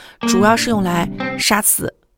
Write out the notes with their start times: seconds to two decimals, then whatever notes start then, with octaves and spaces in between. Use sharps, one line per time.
0.23 A3 A#3
0.40 A#2
0.56 D4
0.72 A#1
0.88 G3
1.04 C3
1.20 C4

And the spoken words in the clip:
主要是用来杀死。